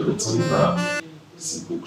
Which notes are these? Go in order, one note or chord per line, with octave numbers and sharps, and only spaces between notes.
A2
A#2 C4
F3
D4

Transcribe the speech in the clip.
להוציא לסיפוק